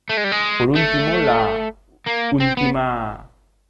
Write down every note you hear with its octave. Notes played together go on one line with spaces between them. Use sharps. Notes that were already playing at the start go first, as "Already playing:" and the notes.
A3
G#3
G3
G#3
A3
A#3
C4
B3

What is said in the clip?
Por último, la última